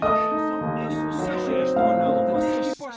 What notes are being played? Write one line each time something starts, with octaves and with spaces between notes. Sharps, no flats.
A3 D#5 D#6
D#4
D#2
D#4
F#3
C4
A2 F5
C4
D#4